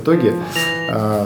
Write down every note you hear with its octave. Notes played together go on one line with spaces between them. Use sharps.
F3
G1 G#5
E3 A#6 F7